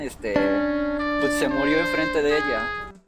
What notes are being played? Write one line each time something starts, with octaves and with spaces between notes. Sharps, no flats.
C#4 D4
D5
C5
G#4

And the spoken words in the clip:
este, pues se murió enfrente de ella.